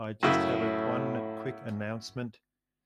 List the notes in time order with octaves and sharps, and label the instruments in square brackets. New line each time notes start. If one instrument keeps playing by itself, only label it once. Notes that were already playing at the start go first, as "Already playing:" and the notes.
[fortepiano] F#2 C#3 E4 [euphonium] A2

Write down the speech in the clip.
I just have a one quick announcement